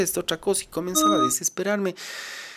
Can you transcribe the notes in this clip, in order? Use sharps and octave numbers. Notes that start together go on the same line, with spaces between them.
D#4 D#6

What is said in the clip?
esta otra cosa, y comenzaba a desesperarme.